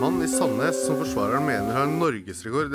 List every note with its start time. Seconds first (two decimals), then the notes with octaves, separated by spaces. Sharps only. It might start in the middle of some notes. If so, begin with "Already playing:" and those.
Already playing: C4 G4
0.33 C5
0.53 C5
0.58 C#5
0.83 C4 G4
1.33 F5
1.84 C#4 G#4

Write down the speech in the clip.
mann i Sandnes som forsvareren mener har norgesrekord